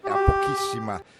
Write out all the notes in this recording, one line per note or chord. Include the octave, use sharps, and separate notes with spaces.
G4
F#4
G4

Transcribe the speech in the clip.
Ha pochissimo